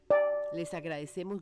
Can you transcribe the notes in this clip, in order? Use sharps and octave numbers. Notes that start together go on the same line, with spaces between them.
D5